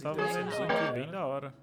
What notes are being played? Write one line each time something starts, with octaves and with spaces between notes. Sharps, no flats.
G#4
D#5
A3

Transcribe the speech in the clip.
tava então, vendo isso aqui, bacana bem da hora.